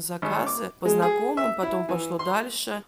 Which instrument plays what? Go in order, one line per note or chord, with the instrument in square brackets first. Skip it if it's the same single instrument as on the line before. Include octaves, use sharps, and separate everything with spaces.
[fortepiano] G#1
D6
G#3
G#4
E5
E4
E3
C6